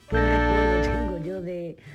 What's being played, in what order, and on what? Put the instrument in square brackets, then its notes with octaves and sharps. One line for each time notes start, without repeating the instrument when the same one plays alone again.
[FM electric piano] A#1 G6 A#6 [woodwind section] A#3 A4 [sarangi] D4